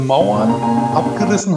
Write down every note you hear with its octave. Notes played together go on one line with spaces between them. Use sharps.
C2
A#2 A#3
C2 A#5
A#2 A#3 G#5
C2 G#5
A#2 A#3 G#5
C2
A#2 A#3 F5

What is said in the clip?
Mauern abgerissen